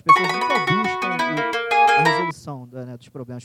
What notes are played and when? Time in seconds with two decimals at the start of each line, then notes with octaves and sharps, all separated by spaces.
0.09 C#6
0.16 F#4 B5
0.24 A#5
0.29 B5
0.34 B3
0.41 B5
0.50 F#4
0.55 B5
0.67 F#4
0.84 F#4
1.02 B3
1.19 E4
1.37 A#3
1.53 A#3
1.71 G#4 G#5
1.88 A#3 G#5
2.05 E4 A#5